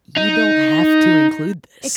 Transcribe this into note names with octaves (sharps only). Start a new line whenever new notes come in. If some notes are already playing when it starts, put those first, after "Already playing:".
D#4